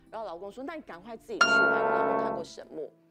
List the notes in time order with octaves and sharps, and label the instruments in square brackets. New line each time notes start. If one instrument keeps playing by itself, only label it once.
[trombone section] C#2 F#2 A3 [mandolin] F6